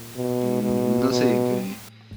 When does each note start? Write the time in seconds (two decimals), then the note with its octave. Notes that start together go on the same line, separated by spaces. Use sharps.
0.17 B2
0.63 B2
1.10 B2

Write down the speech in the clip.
mm, no sé, que